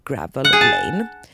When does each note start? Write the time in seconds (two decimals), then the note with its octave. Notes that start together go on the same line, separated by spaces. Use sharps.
0.45 F#5
0.53 G#4
0.61 A5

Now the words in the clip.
Gravel Lane.